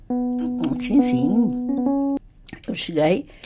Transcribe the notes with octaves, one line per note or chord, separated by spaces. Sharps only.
B3
B3
C#4
B3
C#4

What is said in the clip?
Sim, sim. Eu cheguei